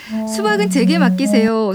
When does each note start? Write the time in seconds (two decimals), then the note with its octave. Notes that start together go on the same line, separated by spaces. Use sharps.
0.09 A3
0.47 F#3
0.84 F#3
1.22 G#3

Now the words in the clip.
수박은 제게 맡기세요.